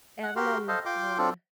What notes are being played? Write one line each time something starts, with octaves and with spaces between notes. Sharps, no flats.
F#5
F#4 G4 A#4 C6
A4 C5 D#5 F5
F4 G5 C6 D6
C4 D4 F4 A4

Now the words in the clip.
även om vår